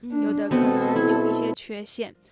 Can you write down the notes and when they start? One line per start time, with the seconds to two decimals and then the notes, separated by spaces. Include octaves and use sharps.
0.11 D4
0.51 B2 B3 C4 A4
0.96 E4